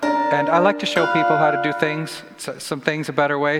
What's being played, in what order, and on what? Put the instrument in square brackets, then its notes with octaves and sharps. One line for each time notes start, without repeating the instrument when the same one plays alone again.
[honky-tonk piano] D4 [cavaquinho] A#4 A5
[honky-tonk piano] F4 D5 [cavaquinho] B4 F5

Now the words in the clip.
and I like to show people how to do things, some things a better way.